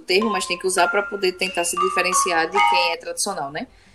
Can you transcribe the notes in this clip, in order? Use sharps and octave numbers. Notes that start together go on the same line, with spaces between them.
C6
F6
E7 F7
D6 D#6
C#6
G#5 A#5 D#6 C7 C#7 F#7